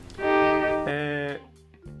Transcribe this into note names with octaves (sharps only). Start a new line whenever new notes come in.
D#4 G4 A4 D#5